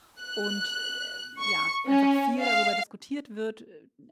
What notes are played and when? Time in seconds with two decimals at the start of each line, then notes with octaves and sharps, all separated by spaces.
0.21 F#6
1.39 C#6
1.86 C#4
2.41 F5